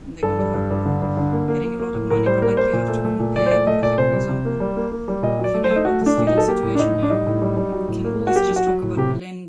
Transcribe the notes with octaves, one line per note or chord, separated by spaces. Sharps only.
G2 A4
G3
G2
G2
D3
G2
D3
A#3
A#3
A#3
A#3
A2
A2 A#4
G3 C5
A#3 A#4
A#3 C5
A#2
A3
A3
A#2
A#2 D5
C5
A3 D5
A3 D#5
A#2 D5
C3 C5
G3
C3
A#3
G3
A#3
A#3
G3
A#2 D#5
F#3 D5
A3
C5
A3
D#4
A3 F#4
A3 D4
A#2
D#4
F#3
A4
A#3 G4
A2
D4
A2 D#4
A2
D4
G3 D#4
A2
G3
G3
F#3
A2
A#3
A#3
F#4
F#3 G4
F#3
F#4
F#3
A2
C3 G4